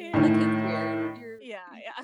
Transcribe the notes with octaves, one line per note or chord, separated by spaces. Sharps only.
A2 D#3